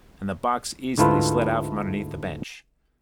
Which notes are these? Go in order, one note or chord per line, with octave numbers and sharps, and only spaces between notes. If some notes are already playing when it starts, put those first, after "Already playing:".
D2 G#2 A3 E4 F4 B4